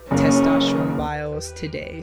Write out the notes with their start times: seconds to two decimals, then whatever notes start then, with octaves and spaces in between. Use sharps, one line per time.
0.11 F#1 A#3 C#4